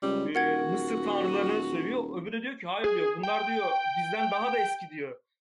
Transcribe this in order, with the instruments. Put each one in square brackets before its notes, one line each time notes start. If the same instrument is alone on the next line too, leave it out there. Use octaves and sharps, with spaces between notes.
[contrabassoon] C#2 [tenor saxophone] G3
[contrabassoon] D#1 [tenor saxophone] F#4 [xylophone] A#4 F#5 G#6
[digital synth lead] G#4
G5